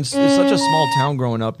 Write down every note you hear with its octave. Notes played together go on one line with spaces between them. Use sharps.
C#4
A#5